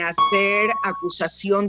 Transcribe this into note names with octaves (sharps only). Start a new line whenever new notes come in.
C#6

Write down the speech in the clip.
hacer acusación